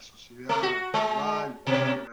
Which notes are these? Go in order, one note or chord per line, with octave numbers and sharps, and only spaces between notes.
A3
F#4
G#3
B2